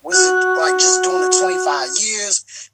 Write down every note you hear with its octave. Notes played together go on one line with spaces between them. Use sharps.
F#4 F#6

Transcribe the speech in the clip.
Was it like just doing the 25 years?